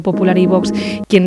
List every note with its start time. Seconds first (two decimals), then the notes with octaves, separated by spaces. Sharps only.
0.13 G#3
0.30 G#3
0.47 G#3
0.63 G#3
0.81 G#3